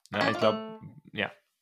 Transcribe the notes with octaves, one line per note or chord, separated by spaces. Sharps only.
B3
C#4
D5
F4
A3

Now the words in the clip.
Ja, ich glaube, ja,